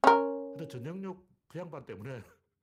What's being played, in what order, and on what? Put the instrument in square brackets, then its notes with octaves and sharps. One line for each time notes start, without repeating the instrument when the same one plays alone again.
[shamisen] C#4 A#4